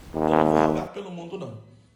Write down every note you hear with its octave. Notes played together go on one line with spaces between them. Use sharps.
D#2